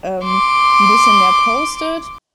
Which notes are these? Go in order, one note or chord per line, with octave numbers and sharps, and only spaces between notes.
C6 D6